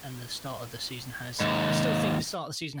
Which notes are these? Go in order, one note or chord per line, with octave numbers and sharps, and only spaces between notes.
D#2 G#2